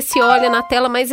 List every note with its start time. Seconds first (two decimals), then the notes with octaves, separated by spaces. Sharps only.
0.13 B5
0.21 F6
0.29 G5
0.38 F5
0.46 C6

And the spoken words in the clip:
se olha na tela, mais